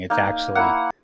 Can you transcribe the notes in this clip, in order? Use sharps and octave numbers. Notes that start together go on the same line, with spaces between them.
A#3 D#4
A#3 E4 F#5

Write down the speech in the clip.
It's actually